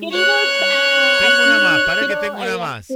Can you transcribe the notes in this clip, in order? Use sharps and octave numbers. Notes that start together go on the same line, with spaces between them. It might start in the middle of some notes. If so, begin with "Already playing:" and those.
C#5 F#6